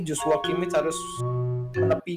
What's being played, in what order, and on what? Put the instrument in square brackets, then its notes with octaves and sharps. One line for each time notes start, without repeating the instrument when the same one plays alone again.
[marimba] G#4 F5 A#5 [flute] C#6
[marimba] F3 F4 F#4
[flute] C#6
[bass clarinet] B2
[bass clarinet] G#2 [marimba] F3 C#4 A6 [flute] F#4